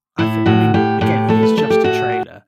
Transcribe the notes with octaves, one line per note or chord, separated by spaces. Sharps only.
A2 E4
A2 F#4
A2 G4
A2 G4
A3 A4
B4
A3 A4
G4
A2 F#4